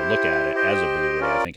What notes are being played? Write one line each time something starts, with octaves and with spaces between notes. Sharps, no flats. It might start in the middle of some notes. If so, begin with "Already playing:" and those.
Already playing: E4 G4 C5
G4 C5 D#5 G5
C#4 F4 A#4 D5